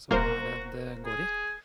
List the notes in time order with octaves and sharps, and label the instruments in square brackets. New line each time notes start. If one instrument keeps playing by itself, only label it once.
[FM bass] D#1 [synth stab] A#3 A#4 C5 [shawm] F#4
[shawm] G#4